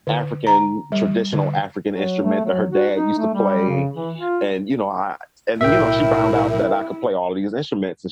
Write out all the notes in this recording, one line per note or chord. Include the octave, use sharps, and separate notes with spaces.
D3
A#5
G3
D3
F#3
A3
F#3
F#4
D#4
A3
G3
C#3
E3
F4
B1 A2 E4 A#4 E5 G5